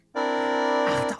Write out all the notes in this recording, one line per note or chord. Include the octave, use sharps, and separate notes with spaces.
C4 D4 E4 A#4 D5